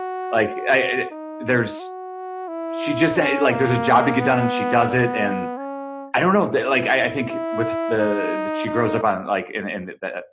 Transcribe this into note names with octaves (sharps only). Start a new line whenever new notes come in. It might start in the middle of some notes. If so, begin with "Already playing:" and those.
Already playing: F#4
F#4
D#4
F#4
E4
C#4
A#3
B3
B3
C#4
E4
E4
D#4
D#4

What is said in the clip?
Like I, there's she just like there's a job to get done and she does it and. I don't know. Like I, I think with the that she grows up on like in, in that